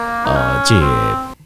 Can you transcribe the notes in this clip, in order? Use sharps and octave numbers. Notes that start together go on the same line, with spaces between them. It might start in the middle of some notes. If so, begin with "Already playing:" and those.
Already playing: A#3
D#4
C#4
C4